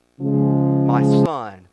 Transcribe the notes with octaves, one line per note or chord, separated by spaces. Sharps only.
C#3 F3 G#3